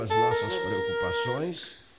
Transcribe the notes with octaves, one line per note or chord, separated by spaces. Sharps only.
A4
A#4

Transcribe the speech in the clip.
as nossas preocupações